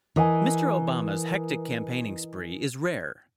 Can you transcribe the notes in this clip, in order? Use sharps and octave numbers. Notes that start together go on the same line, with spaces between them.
E3 A#4 D#5 G#5